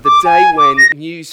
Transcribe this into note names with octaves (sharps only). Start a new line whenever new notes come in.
D6
G#5
D6
A#6